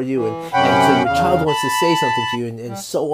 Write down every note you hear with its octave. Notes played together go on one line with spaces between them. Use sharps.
E3
F#2 C3 C#4 F#5 G5 B5
E2 C#3 F5
A5 B5
G3